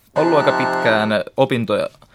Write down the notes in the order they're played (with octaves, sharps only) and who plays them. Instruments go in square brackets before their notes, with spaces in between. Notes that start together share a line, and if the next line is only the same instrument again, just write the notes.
[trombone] C3 [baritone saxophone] F3 [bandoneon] D#4 A5 F#6